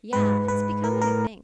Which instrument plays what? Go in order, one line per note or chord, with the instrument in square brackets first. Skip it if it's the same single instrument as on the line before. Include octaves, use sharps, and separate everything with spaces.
[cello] G#2 [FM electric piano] B4
[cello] G#2 [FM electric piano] B4
[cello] A2 [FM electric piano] A#4
[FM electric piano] A#4